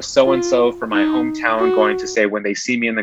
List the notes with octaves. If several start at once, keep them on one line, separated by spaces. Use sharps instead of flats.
F4
D#4
F#4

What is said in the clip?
so and so from my hometown going to say when they see me in the